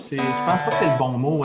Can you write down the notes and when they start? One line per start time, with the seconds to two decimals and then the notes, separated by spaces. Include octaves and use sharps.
0.18 D3 B3
0.50 D3
0.71 C#4 E4
0.82 A3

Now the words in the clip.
C'est, je pense pas que c'est le bon mot.